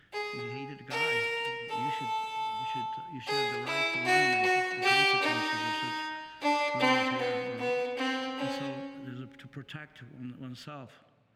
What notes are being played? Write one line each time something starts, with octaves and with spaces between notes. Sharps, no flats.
G#4
A#4
A4
G#4
E4
F#4
F#4
G4
D#4
D4
C4
B3
B3
C4
C#4